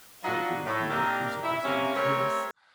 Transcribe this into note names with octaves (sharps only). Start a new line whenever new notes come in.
F3 F#3 D4 D#4 F4 F#4
A2
A#3 C4 D4 D#4 G4 A#4
E4
C3 A#3 C#4
G3 A3 C4 A#4 C#5